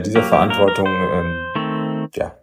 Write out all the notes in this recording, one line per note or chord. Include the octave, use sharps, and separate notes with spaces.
F#3 A#3 G4
G4
A#4
A#4
C5
D#3 A3 C4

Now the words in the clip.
dieser Verantwortung ähm, ja,